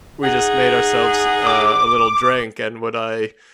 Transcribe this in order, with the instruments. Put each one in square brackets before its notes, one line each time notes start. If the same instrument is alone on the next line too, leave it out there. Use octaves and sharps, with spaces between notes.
[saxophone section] D#4 G#4 [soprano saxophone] F#5
[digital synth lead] D6